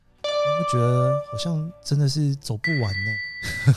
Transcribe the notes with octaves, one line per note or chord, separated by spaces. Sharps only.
D5 D6
B6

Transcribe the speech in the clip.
你会觉得好像真的是走不完呢。